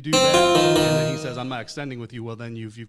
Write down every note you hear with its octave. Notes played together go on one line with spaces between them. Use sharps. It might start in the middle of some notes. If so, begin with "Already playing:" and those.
C4
F4
D#3
D#3